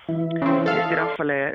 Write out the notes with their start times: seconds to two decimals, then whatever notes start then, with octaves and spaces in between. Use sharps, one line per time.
0.09 E3 E4
0.42 C#3 C4
0.66 A4 F5
0.84 D#5
1.00 D5 C6